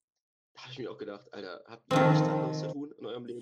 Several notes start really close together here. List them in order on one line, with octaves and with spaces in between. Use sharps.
C4 F3 D#3